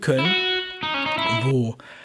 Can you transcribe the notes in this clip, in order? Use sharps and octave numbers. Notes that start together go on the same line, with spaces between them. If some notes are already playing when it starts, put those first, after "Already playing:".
E4
F#4
D#4
C#4
D#4
E4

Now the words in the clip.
Köln, wo